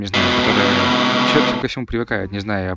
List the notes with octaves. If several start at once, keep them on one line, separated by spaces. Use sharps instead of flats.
C#2 B2